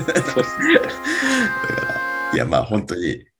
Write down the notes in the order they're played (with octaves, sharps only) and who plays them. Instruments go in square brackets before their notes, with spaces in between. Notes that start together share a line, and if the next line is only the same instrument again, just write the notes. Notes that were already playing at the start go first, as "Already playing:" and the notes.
Already playing: [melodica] C4 F4 G#4
[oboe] D#5
A#4
C5
[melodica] A#3 C#4 F4